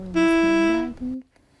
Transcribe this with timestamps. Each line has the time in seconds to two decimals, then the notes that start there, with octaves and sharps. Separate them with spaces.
0.15 E4